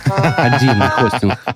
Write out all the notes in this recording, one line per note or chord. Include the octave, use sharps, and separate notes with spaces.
G3
F#5
G#5
D#4